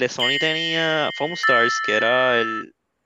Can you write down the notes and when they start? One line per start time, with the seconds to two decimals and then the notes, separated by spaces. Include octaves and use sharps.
0.20 A#6 C7 F#7 G7
1.43 E6 A6